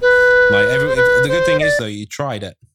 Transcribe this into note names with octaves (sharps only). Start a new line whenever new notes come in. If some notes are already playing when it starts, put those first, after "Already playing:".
B4
C5
B4
C5
D#5
D5